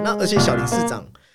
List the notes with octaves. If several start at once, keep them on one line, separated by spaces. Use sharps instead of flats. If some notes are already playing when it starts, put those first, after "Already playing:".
Already playing: G#3
C2 A#2
A#3